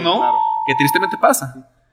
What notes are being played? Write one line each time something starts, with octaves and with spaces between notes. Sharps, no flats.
A5 A#5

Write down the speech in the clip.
¿no? claro. que tristemente pasa.